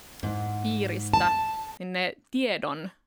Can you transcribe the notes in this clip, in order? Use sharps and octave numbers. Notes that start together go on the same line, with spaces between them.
G#2
A5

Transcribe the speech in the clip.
piiristä sinne tiedon